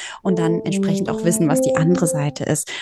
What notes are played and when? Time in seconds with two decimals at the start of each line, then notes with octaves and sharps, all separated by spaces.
0.25 A3
0.66 G3
1.07 A3
1.48 C4
1.90 C4